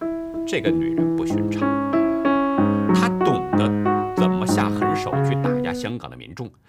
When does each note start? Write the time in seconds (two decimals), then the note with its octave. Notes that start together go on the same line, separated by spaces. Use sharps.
0.01 E4
0.34 E4
0.66 E3
0.98 E3
1.30 G#2
1.62 C#4
1.93 E4
2.25 C#4
2.58 G#2
2.89 F#3
3.21 F#4
3.53 G#2
3.85 F#4
4.17 F#3
4.49 G#2
4.81 F#4
5.13 C#3
5.44 B3